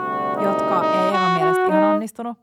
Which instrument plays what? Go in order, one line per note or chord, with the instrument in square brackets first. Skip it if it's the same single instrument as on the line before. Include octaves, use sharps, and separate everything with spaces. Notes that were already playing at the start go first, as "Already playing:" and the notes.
Already playing: [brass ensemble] D2 C3 G3 F#4
D#4
D#4
F#4
F#4
D#4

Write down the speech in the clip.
jotka ei Evan mielestä ihan onnistunut.